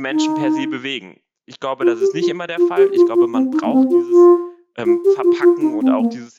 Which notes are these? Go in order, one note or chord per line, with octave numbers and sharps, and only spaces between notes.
D#4
F4
G4
F4
F4
G4
F4
F4
C4
D#4
A#3
C4
F4
F4
F4
G4
F4
F4
D#4
C4
A#3